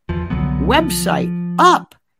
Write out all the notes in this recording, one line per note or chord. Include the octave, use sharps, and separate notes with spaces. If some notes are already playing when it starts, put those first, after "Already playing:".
E2 F3
C2 D3 F#3 B3
F3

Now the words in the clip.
website up